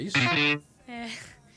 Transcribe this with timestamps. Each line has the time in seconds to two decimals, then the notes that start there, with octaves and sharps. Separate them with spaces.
0.16 C#3
0.21 B2
0.26 F4
0.31 E3
0.36 D3